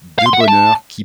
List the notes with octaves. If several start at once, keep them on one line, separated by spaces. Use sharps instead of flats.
F5
C6
F#5
E5
A5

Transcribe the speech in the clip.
de bonheur qui